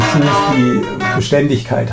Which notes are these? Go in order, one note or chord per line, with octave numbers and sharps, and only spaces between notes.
G2
D3 G3
A4
A#4
C3 F#4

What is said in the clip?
schuf, die Beständigkeit